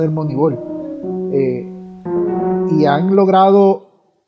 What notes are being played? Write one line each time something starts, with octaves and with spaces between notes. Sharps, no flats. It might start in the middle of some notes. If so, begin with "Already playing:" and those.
Already playing: D#3
D#4
F3 F4
D#4 D#5
D#4 D#5
C#4 C#5
F#3 F#4
F3 F4
G#3 G#4
F#3 F#4
F#3 F#4